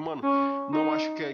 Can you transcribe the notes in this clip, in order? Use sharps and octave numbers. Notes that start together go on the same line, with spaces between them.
C#4
D#4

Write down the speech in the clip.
mano. Não acho que é,